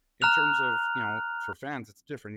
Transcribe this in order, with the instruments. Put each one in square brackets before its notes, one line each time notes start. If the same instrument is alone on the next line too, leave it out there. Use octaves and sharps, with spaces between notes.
[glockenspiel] A#5 F6 F#6 F7